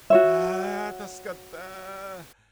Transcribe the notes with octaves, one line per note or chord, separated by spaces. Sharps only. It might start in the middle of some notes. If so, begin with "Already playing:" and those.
F#4 C#5 E5